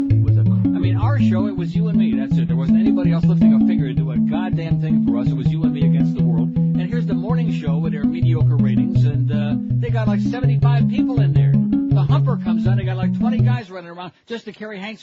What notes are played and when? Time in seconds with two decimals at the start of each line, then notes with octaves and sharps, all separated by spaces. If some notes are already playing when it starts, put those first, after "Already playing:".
Already playing: C#4
0.10 A2
0.28 A2
0.46 F#3
0.65 C#4
0.83 A2
1.02 A2
1.20 A3
1.39 C#4
1.57 E3
1.75 E3
1.94 A3
2.13 C#4
2.31 E3
2.49 E3
2.68 A3
2.86 C#4
3.04 E3
3.23 E3
3.41 A3
3.61 C#4
3.79 D#3
3.97 D#3
4.16 A3
4.34 C#4
4.53 D#3
4.71 D#3
4.90 A3
5.07 C#4
5.26 D#3
5.45 D#3
5.64 B3
5.81 E3
6.00 B3
6.19 E3
6.38 B3
6.56 E3
6.75 B3
6.92 E3
7.12 B3
7.29 E3
7.48 B3
7.67 E3
7.85 G#3
8.04 B3
8.22 B2
8.40 B2
8.59 G#3
8.77 B3
8.95 B2
9.14 B2
9.33 G#3
9.51 B3
9.70 B2
9.89 B2
10.07 G#3
10.25 C#4
10.43 C#3
10.62 C#3
10.80 G#3
10.98 C#4
11.17 C#3
11.36 C#3
11.54 G#3
11.73 C#4
11.91 C#3
12.09 C#3
12.29 F#3
12.46 A3
12.66 B2
12.83 B2
13.03 F#3
13.21 A3
13.39 B2